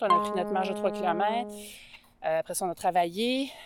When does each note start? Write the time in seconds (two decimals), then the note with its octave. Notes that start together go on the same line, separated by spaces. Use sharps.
0.10 G#3 C6